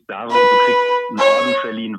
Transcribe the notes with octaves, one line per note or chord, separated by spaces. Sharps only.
B4
C#5